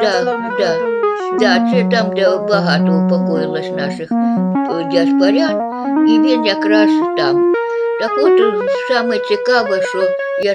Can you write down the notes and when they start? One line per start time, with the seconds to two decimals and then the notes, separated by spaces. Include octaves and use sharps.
0.14 B4
0.32 A#4
0.50 B4
0.67 B4
0.85 A#4
1.03 G#4
1.20 F#4
1.38 B3
1.55 A#3
1.73 F#3
2.00 F#3
2.26 G#3
2.53 F3
2.79 F#3
4.11 A#3
4.37 F#3
4.55 C#4
4.69 B3
4.72 C#4
5.49 G#3
5.60 A#3
5.72 B3
5.85 C#4
5.96 D#4
7.02 F4
7.54 A#4
8.08 G#4
8.26 F#4
8.42 G#4
8.61 B4
8.67 C#5
8.75 B4
9.66 C#5
9.84 B4
10.01 C#5
10.19 C#5